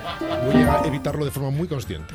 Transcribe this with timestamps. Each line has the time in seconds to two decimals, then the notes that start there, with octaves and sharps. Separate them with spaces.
0.21 E4 D#5 E5
0.53 E3 B3 D#4 G4 A#6
0.66 D5 F5 A5 A#5 D#6
0.81 C4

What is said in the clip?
Voy a evitarlo de forma muy consciente.